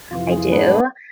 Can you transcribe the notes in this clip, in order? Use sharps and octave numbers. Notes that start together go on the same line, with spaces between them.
F2 C3 E3 F4
G#4
G#2 G#3 B3 D4 B4